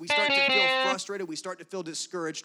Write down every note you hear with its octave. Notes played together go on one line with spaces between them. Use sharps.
D4
C#4
C4